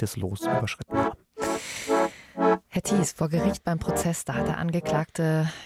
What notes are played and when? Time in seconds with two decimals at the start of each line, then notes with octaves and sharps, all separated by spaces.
0.42 C3 F3 G#3 B3 E4
0.90 F#3 A3 C#4 E4 A4
1.39 F#3 A3 C#4 E4 A4
1.88 F#3 A3 C#4 E4 A4
2.37 F#3 A3 C#4 E4 A4
2.86 D#2 D3 G3 A#3
3.35 D#2 D3 G3 A#3
3.84 D#2 D3 G3 A#3
4.33 D#2 D3 G3 A#3
4.81 C3 D#3 G#3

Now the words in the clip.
es los überschritten haben. Herr Thies, vor Gericht beim Prozess, da hat der Angeklagte